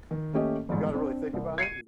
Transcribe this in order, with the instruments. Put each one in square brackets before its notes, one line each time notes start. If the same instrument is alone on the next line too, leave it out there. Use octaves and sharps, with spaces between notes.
[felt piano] D#3
D#2 A3 C#4 G4 D#5
G1 E2 G#2
C4 D4
C2
G#6 C7 C#7 D#7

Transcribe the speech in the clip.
You've got to really think about it. You've